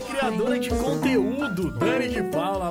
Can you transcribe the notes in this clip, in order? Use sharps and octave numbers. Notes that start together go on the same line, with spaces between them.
A3
B3
A#3
D#3
F2
F6
E4
B3
F#4
D4